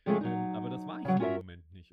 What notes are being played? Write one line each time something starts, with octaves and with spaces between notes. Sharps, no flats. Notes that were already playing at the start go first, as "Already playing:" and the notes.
C3 F3 G#3 A3 C#4 G#4
F#3 D#4
C#3 F#3
C#4 F4 F#4 A#4 E5